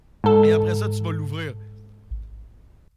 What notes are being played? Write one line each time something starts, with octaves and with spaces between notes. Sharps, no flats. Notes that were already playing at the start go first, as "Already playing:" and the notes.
G#2 A4